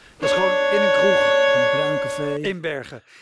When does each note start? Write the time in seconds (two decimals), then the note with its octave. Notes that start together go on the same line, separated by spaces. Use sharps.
0.21 D4 C#5